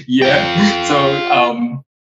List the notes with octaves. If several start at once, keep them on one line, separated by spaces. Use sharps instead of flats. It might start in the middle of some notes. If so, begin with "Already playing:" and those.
F4 G5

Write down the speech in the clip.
yeah. So, um,